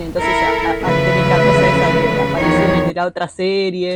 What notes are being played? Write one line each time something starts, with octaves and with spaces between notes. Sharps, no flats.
E4 A4 A#4
E2 C#3 F3 A3 B4 E5
E2 D#3 F3 C#5